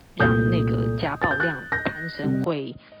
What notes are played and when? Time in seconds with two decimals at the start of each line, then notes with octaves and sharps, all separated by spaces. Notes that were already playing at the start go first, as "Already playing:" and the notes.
0.19 C2 A#2 A3 D#6 G6
1.22 A6
1.31 G6
1.40 F#6 A6
1.72 G6 A#6
2.23 C3 G3